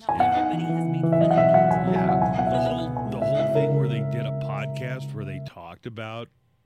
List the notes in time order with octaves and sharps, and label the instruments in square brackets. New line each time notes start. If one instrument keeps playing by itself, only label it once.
[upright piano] G#5
[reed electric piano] B3 [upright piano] F#5
[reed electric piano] D#4
E3
E3
C#3
E3
[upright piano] E5
[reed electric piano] F#3 [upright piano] D#5
[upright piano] F#5
[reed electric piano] B2 [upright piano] E5
[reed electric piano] F#3 [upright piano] F#5
[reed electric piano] C#2 [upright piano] G#5
[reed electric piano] F#3
[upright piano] G#5
[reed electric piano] C#2 [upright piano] F#5
[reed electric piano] B2 [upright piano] G#5
[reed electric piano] B3 [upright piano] F#5
[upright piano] E5
[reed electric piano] B3
B3
B2
[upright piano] G#5
[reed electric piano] G#3
[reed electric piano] C#3 [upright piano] E5
[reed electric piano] G#3 [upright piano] E5
[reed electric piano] C#3 [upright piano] A#4
[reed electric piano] C#3